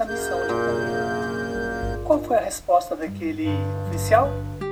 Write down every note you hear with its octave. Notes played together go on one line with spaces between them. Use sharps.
F#2 A#3 G#4 G6
A#2
G2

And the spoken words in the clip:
a missão de cumprir. Qual foi a resposta daquele oficial?